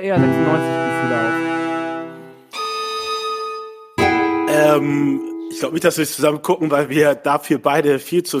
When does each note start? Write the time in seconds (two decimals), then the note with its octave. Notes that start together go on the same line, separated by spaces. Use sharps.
0.16 C3 E3
2.53 A4 D#6
3.98 E4 G#4 A4 C#5 F#5 G5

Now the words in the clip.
eher 96 Gefühle auf? Ähm, ich glaube nicht, dass wir es zusammen gucken, weil wir dafür beide viel zu